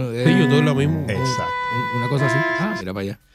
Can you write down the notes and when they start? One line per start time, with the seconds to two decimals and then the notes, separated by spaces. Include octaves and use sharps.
0.23 B3
0.74 F#2
1.16 B4
2.18 E4 F4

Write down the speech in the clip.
¿eh? Sí, Es YouTube es lo mismo. Exacto. un- una cosa así. Ah, mira para allá.